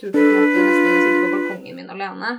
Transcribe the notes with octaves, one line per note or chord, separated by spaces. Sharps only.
D4 A4 B4
F4